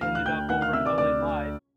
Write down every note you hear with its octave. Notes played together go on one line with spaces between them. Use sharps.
D2 F5 F6
F#6
D2 G5 G6
D#3 F#5 F#6
F5 F6
C3 E5 E6
D5 D6
D2 D5 D6
D2